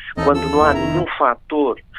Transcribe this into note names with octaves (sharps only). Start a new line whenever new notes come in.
D#2 E3 C4 D#4 A4 D#5
F3 A4 E6
F1 E2 B3 E4
D#3 A#5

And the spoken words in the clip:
quando não há nenhum fator